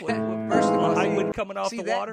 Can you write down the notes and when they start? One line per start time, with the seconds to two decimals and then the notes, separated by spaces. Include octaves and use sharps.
0.08 A2
0.51 E3 G#3 C4 D#4 F5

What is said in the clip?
With, with, First of all, high see- wind coming off see, the that- water.